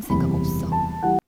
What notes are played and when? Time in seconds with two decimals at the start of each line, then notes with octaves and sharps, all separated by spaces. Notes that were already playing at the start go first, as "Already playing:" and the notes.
0.09 F#1 E2 C3 G3 B5
0.72 A5
1.03 E3 G3 F#5